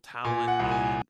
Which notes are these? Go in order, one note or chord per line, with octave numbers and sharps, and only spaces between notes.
A#2 G#5
F#5
C2
G#5